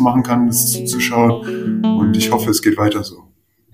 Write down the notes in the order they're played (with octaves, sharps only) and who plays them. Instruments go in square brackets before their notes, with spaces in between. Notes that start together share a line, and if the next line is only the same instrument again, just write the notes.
[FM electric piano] B2 A4
B2
A3
F#3
B2 A4
B2
A3
F#3
A2
A3
A2
A3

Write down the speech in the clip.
machen kann, das zuzuschauen. Und ich hoffe, es geht weiter so.